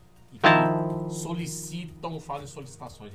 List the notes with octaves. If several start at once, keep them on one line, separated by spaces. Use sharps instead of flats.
D#3 F3 E4 C5 A5 A#5